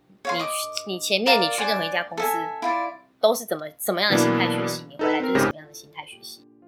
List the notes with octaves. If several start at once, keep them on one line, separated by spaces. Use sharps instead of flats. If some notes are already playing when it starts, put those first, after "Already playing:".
C#5 F5 C6
D#5 D6
A#4 D5 F5
C5 D5 F#5 G#5
A4 E5 G#5
E4 F4 D5
B2 E3 F#3 A#3 D4 E4
D#4 A4 B4
C4 A#4
G1 G#2 C#3 G4 C5 A#6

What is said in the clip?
你去你前面你去任何一家公司都是怎么什么样的心态学习，你回来就是什么样的心态学习。